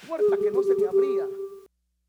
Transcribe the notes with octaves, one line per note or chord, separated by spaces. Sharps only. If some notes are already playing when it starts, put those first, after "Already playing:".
G#4
G4
G#4
G4
G4
G#4
G4